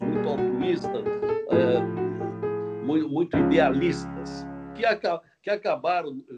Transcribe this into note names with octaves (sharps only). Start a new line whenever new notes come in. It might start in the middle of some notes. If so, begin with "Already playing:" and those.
Already playing: C2 B2 G3 A#3
G#4
F#4
F#4
G4
G#4
G#4
A4
A2 F3 A3 G#4
G4
F#4
G4
G#4
C#2 C#3 F3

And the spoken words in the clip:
muito altruístas, é, muito idealistas, que, acabaram